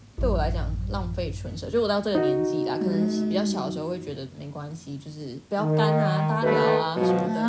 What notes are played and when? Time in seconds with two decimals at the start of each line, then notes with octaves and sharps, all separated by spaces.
0.18 A1 F#2
2.15 D#4 F#4
5.60 D#3
6.42 D#2 A3 B4
6.97 G#2 B2 F3 F#3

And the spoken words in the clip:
对我来讲浪费唇舌。就我到这个年纪啦，可能比较小的时候会觉得没关系，就是不要干啊，大家聊啊什么的。